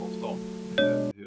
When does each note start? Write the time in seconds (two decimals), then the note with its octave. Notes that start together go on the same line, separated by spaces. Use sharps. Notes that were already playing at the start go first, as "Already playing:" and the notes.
Already playing: F#3 A3 F4
0.78 B2 G#3 D4 C#5